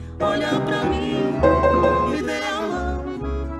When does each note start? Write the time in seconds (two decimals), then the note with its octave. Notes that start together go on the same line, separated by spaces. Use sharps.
0.20 C#2 D#5
0.51 C3 D#3 G3
0.82 D#2
1.12 C#3 G3
1.43 C2 C5
1.63 C5
1.74 A#2 F3
1.83 C5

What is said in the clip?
Olha pra mim, me dê a mão